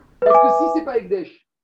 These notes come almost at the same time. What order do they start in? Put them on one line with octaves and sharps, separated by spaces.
B4 E5 D6 G#5